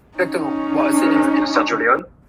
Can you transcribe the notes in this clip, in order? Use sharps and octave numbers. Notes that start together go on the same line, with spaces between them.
C#4 D#4